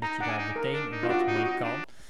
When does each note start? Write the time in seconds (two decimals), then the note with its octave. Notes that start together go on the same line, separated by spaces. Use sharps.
0.02 D#4 A#5
0.21 D4 F#5
0.29 G#5
0.38 D#4
0.56 A#4
0.73 D4
0.92 D#4
1.03 F4
1.09 D4 F#4
1.27 D#4
1.36 F#4
1.44 D#4
1.63 D4